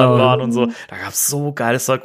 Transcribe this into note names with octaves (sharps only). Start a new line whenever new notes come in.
A4
F#4
A4
A#3